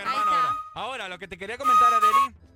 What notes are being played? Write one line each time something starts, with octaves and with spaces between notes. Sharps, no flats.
E6
D#6
D#6
D#6
C#6